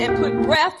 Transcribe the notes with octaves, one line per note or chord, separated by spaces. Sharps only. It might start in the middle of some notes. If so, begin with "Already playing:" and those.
Already playing: A#2 A#3 A#4
G4
A#2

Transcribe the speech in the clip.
and put breath